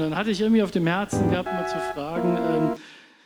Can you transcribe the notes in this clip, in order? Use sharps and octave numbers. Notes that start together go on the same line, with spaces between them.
E2 G#2 B3 D4 G4
F#4 E5 G#5
A#3 E4 F4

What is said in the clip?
Dann hatte ich irgendwie auf dem Herzen gehabt, mal zu fragen, ähm,